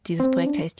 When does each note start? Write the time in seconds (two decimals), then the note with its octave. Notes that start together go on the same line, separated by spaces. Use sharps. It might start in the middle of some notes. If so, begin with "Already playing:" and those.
0.20 C4
0.47 D4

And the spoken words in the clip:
dieses Projekt heißt